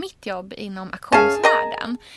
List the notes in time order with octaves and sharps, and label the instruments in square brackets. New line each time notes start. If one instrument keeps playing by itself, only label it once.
[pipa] C#4 F5 [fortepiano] G#4 G#5 A5
[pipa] A#4 D#5 A#5